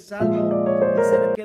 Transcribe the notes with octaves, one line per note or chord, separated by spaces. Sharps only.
A#2 F3 G#3 E5
D#5
D5
C#5
C5
A#4
C5